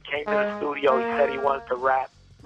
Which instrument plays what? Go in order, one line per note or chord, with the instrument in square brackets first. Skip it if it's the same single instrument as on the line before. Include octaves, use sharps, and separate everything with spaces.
[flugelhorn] G#3
A#3